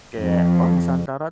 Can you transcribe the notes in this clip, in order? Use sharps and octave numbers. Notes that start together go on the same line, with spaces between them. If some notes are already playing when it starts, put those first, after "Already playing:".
F2